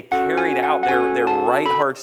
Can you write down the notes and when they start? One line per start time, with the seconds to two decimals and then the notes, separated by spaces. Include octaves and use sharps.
0.11 C#4 F#4 A4 F#5
0.38 G#5
0.63 F#5
0.83 F#5
0.89 C#4 F#4 A4 G#5
1.27 A5
1.66 A4 B5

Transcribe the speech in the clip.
carried out their, their right heart's